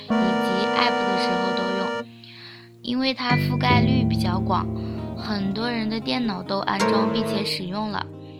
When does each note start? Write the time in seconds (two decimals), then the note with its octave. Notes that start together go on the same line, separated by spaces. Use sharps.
0.10 A3 B3 A#4 D5
3.30 G1 B6 D7
3.70 D#2 A2
6.79 A2 A3 A#4 C5 C#5